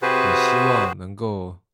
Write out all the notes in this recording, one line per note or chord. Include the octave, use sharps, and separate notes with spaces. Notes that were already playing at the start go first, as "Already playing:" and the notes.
C3 F#4 G#4 B4 C5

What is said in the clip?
你希望能够